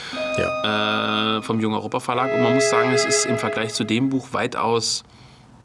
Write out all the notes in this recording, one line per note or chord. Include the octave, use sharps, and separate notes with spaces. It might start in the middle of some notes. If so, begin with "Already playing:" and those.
C4 D#5 D#6
G#4 E5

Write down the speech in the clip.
Ja. Äh, vom Jung Europa Verlag. Und man muss sagen, es ist im Vergleich zu dem Buch weitaus